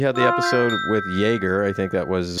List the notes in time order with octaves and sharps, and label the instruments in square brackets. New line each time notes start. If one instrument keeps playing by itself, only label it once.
[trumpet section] F4 [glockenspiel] E6
[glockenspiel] G6 B6
E6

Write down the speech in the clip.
had the episode with Jaeger. I think that was